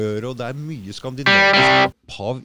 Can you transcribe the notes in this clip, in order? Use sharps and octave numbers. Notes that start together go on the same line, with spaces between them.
G3
C3 G3